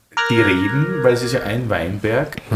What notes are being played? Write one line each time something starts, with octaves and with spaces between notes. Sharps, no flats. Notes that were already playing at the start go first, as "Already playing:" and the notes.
A#4 D6 F6 F#6 G#6 A#6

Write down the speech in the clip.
die Reben, weil es ist ja ein Weinberg, mhm.